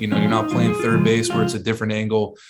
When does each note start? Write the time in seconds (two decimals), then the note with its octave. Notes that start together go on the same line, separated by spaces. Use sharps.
0.12 A#2 F3 G#3 C#4
0.25 F4
0.32 D#4
0.51 A#2 F3 G#3 F4
0.66 G#4
0.79 F4
0.90 C#3 F3 G#3
1.30 C#3 F3 G#3 F4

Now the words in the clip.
You know, you're not playing third base where it's a different angle.